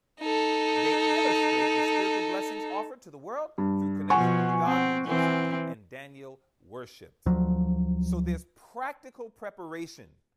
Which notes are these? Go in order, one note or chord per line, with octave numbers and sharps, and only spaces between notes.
D#4 A4
G2
B2 F3 F#5 G#5 C#6
C4
E3 C4
D2 F3 F#3